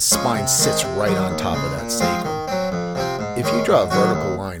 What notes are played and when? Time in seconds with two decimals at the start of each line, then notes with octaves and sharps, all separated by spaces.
0.12 F3 G#3 C#4
0.35 C3
0.59 D#3 G#3 C4
0.82 C3
1.06 D#3 F#3
1.29 D#2
1.53 C#3 G#3
1.77 A#2
2.00 F3 G#3 C4 F4
2.24 D#3
2.48 F#3 C4
2.72 F2
2.95 C3 F3 C4
3.19 G#2
3.43 D#3 G#3 C#4
3.67 G#2
3.90 D#3 F#3 C#4 F#4
4.14 D#2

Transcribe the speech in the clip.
spine sits right on top of that sacrum if you draw a vertical line